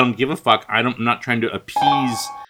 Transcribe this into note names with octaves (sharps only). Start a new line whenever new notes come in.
G#5
G5
G#5
C#6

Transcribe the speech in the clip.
don't give a fuck. I don't. I'm not trying to appease